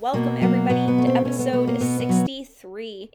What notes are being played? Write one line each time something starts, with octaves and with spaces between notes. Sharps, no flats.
B2 A#3
F#3 A#3
B2 B3
B3
A3
C4
B2 C#4
B3
B2 B3
A#3
B2 B3
B3
F#3